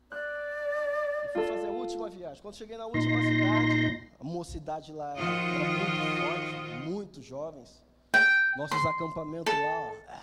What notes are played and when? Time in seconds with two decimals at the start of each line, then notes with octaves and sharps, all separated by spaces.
0.12 D5 F#6
1.35 F4 A4
2.94 A#2 D#4 C6 A#6
5.19 D#3 F3 F4 F#4 D#5
8.14 G5
8.71 C6
9.46 A4